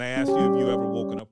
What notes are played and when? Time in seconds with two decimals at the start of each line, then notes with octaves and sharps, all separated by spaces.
0.17 C#4
0.28 G4
0.40 G3